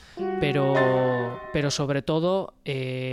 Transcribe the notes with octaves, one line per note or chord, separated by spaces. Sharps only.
G3 F4 F#4
G4 D#5 E5 C6 A6